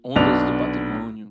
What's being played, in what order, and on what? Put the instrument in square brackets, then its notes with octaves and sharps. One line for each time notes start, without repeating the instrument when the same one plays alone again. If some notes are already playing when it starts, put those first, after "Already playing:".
[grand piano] B1 B3 D4 F7